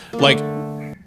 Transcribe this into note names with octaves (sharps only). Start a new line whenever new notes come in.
A#3
D3
A3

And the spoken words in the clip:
like